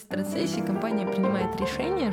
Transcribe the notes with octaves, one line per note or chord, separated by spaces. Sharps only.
G2 D4
G2
E4
E3
F4
A#3
E4 G4
G3 A#4
G3 A#4
A2 C5
D2 A4
D2
C5
D3
A#4